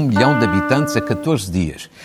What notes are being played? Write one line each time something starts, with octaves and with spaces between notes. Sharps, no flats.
D4